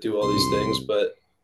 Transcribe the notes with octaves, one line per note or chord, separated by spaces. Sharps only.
C2 C6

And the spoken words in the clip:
do all these mm-hmm. things but